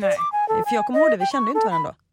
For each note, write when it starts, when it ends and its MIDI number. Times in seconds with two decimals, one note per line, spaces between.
0.02 0.16 74
0.18 0.31 86
0.32 0.47 80
0.49 0.63 69
0.65 0.87 80
0.93 1.13 75
1.20 1.31 79
1.33 1.51 85
1.54 1.67 69
1.71 1.81 83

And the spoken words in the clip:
Nej. För jag kommer ihåg det, vi kände ju inte varandra då.